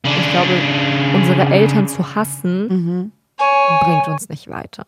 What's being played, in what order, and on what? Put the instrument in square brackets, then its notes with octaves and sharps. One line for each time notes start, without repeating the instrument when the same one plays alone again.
[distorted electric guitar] C#3 D4
[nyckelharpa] C#5 [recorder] G#5